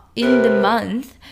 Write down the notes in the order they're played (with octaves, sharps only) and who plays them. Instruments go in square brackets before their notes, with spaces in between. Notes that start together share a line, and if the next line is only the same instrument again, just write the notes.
[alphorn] C3 [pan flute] A#4 [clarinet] B4